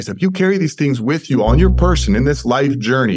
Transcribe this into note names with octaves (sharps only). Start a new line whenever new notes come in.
B1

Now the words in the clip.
So if you carry these things with you on your person in this life journey,